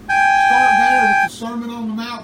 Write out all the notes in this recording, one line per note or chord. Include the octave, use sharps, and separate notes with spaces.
G5 G#5